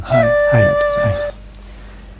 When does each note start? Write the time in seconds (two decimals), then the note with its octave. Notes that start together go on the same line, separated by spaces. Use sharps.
0.11 E5
0.23 D5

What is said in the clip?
はい、はい、ありがとうございます。